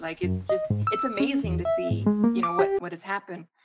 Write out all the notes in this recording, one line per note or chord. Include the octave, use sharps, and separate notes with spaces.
F#2
D#5
G#2
E6
C#4
E2
E5
G#2
G#3
A#3
D6
G4